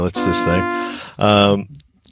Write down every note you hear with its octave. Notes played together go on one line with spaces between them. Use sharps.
B3 D4 F4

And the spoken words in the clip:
Let's just say. Um,